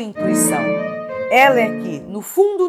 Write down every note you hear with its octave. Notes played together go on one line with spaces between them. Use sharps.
D#2 D3 F3 G#3 D#4 D#5
D5
D#5
C5
D3 F3 A#3 D#5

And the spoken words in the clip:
intuição. Ela é que, no fundo,